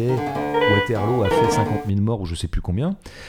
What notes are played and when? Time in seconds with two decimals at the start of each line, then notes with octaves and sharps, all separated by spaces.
0.09 D#3
0.17 D3
0.26 C#3
0.35 D2 D3
0.54 A#4
0.61 B4
0.95 E2 E3
1.25 B4
1.31 E3 A#4
1.37 D#3
1.44 D3
1.51 D#2 D#3
1.66 D3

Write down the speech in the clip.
est Waterloo a fait 50 000 morts ou je sais plus combien,